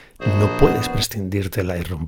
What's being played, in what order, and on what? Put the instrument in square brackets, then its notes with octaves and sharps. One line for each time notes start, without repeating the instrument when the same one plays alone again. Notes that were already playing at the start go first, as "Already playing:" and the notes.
[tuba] A#1 [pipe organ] F#4 G#4 C5
[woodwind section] B3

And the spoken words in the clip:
no puedes prescindir del Lightroom.